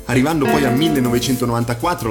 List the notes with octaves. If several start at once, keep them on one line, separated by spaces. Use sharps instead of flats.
E3 A3 A#3 F#4 F5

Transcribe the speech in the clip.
Arrivando poi a 1994,